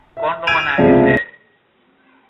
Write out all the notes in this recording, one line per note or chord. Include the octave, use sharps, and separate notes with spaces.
E5
E6 G#6 D7 D#7 F7
G1 C#2 C3 F3 G3